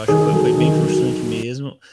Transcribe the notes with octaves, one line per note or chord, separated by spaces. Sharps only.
D#3 G#4
F#3 A4
D#3
F#3